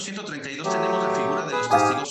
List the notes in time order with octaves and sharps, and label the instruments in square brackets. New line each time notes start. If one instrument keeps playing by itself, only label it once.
[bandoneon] F#3 A3 G4
G#4 B4
[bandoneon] G#2 G4 D#6 [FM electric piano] F5 G#5